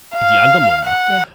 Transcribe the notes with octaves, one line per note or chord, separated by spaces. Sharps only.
F5
F#5